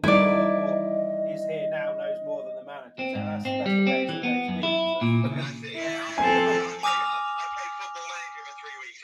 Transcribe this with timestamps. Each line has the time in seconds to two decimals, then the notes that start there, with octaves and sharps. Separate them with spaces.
0.04 E3 G3 D#4 E4 D5 D#5
2.99 C4
3.15 G#2
3.45 C4
3.66 G3
3.87 C4
4.09 E3
4.23 B3
4.48 F#2
4.63 E4
5.01 A#2
5.24 C#3
5.75 E4
6.18 F3 C4 A4 G#5
6.83 G#5 D6 D#6 F6 A#6 F7